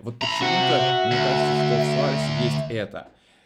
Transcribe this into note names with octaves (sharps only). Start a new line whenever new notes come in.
E5 A#5 B5
C3 F#4
D2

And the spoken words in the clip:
Вот почему-то мне кажется, что в Суаресе есть это.